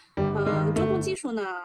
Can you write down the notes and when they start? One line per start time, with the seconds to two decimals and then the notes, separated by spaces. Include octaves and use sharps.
0.17 G1 G3
0.46 G2 D#3 G#3
0.76 G1 A3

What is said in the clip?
嗯，中控技术呢